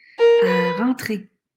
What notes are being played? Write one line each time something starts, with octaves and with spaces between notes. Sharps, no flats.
A#4
B4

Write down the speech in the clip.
à rentrer